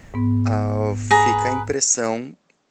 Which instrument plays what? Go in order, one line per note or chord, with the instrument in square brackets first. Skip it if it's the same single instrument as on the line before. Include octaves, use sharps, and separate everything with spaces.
[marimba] G#2 B3
[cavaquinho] G#4 B4 A#5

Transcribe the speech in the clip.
uh, fica a impressão